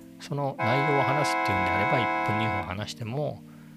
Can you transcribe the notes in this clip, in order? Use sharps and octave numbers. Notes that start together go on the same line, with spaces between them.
E4 C5 F#5 G#5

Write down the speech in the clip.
その内容を話すっていうんであれば1分2分話しても